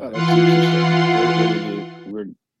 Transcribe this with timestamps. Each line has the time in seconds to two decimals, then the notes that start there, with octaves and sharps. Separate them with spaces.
0.12 E3 F4 F#5 C6